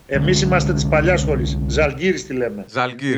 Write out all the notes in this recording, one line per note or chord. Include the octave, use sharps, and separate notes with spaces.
C2 D3 G#3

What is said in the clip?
Εμείς είμαστε της παλιάς σχολής. Ζαλγκύρη τη λέμε. Ζαλγκύρη.